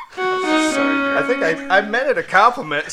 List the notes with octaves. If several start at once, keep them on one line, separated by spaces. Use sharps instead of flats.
F#4
D#4
C#4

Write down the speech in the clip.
Sorry, Jerrod. I think I, I meant it a compliment.